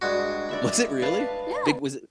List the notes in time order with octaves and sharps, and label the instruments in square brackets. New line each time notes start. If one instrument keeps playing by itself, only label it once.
[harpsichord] G2 G#3 F#4
[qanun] D5 E5 B5
B4 F5 A5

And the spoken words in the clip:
Was it really? Yeah, Big was it?